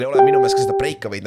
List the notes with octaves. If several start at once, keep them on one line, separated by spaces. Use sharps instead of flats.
G4 G5